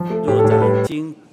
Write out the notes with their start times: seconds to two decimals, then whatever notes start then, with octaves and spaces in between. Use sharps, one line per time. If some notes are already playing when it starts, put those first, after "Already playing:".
Already playing: F3
0.10 A3
0.28 A2 G4
0.39 A4
0.44 A2
0.51 A4
0.62 G3 B4